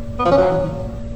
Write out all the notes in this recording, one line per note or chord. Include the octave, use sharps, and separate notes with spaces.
B3
F3
C#4
F#3